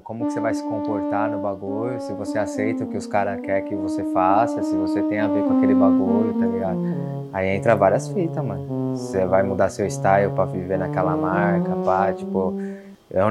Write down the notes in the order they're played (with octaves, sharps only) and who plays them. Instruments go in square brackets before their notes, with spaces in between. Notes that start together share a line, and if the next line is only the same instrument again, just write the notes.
[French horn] D4
D4
C#4
D4
C4
A#3
B3
D4
D#4
D#4
D4
D#4
D4
C4
A#3
A#3
F3
C#3
C#3
D3
C#3
C3
B2
B2
C#3
D3
D#3
F3
F#3
G3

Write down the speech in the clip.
Como que você vai se comportar no bagulho, se você aceita o que os caras querem que você faça, se você tem a ver com aquele bagulho, tá ligado? Aí entra várias fitas, mano. você vai mudar seu style pra viver naquela marca, pá, tipo, eu